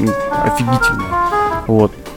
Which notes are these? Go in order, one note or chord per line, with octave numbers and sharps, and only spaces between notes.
C#5
D4
C4
A#4
C#6
F4
G#4
E4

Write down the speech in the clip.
офигительная. Вот.